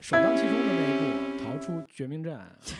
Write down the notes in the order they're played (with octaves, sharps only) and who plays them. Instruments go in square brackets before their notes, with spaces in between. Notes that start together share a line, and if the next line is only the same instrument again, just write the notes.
[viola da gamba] C4 C#4 G4 [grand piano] E4 G#6